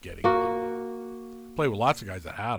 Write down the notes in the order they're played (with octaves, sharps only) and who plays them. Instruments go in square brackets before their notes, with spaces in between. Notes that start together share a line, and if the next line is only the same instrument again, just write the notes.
[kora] A#3 F#4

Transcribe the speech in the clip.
getting one. Played with lots of guys that had